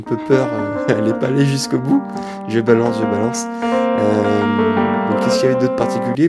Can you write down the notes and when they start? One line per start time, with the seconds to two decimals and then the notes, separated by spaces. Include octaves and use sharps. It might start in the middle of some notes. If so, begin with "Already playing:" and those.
0.06 D#4
0.32 D4
0.59 D4
0.75 C4
0.93 C4
1.10 A#3
1.63 A#3
1.89 G3
2.15 G3
2.67 A#3
2.85 C4
3.03 A#3
3.62 A#3
3.72 C4
4.24 A#3
4.41 A#3
4.59 A3
4.77 G3
4.94 A#3
5.11 C4
5.22 A#3
5.29 C4
5.54 C4
5.81 G3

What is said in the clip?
peu peur, elle n'est pas allée jusqu'au bout. Je balance, je balance. Euh, donc qu'est-ce qu'il y avait d'autre particulier?